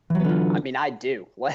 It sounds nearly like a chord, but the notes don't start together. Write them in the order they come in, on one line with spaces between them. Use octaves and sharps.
E3 F#3 B3 D3 F4